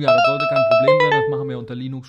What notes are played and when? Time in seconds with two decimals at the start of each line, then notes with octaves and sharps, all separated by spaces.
0.08 E5
0.18 F5
0.24 E5
0.40 E5
0.56 E5
0.71 E5
0.88 C5
1.00 B4
1.12 A4